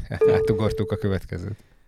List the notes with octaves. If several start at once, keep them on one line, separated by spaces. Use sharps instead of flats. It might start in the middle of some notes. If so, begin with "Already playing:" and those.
A4